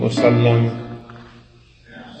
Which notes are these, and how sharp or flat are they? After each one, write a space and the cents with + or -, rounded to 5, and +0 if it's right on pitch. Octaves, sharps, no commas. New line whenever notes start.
D4 +0 C#5 +25 E5 +0